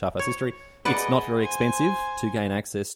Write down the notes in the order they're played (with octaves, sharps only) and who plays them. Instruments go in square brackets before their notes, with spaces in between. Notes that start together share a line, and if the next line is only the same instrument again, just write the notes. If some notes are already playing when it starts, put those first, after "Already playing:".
[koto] C#5
[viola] G#4 D#5 [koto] B4 D5 F#5
[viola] C5 G#5